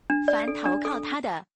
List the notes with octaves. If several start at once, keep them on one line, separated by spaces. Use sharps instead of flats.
D4
D5
A4
D4
A4